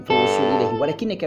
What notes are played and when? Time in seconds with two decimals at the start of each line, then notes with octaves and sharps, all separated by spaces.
0.10 G2 A4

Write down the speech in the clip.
في الوصول إليه ولكنك